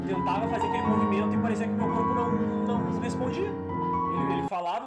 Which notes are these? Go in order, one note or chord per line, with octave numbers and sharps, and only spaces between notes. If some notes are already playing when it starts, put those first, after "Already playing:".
Already playing: F2 C#3
B5
B5
F#2 D#3 A#5
F#5
A#5
B5
G#2 D#3 C#6
G#2 D#3
F2 D#3 B5
C#6
B5
G#2 D#3
F2 D#3
F#2 D#3
F2 D#3 B5
B5
C#6
B5
F2 C#3 G#5
G#5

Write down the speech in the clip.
tentava fazer aquele movimento e parecia que meu corpo não, não, Não respondia. respondia. Ele, ele falava